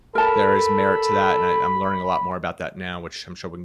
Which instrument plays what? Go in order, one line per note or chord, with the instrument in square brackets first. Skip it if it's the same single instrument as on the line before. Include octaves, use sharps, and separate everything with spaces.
[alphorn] A4 [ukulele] A#4 A5 [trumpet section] B5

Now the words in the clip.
there is merit to that. And I, am learning a lot more about that now, which I'm sure we can